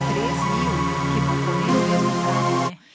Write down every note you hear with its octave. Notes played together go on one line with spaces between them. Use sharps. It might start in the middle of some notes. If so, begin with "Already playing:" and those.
Already playing: D#2 C#3 F3 B5
C#6
C3 F3 G#3 C4 F4 C6
C#6